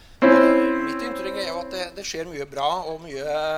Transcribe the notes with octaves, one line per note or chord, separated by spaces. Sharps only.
C4 C#4 E4